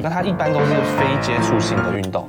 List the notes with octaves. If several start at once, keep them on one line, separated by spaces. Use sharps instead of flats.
G1
C5
G2 D3 A3
D#5
A1 A#5
A2 F3
A#2 F6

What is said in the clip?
那它一般都是非接触性的运动。